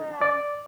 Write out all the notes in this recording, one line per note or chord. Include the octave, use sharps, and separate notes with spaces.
D5